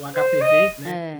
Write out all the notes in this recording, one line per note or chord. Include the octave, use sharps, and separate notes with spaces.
C5
D#5